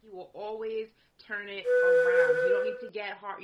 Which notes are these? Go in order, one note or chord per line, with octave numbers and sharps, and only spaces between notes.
B4